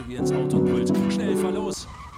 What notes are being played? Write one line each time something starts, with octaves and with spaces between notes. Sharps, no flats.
D3 F#3 C4 F#4
F#2 F#3 B3 D4 F#4
G2 E3 B3 E4
G3 D4 F#4 A4 D5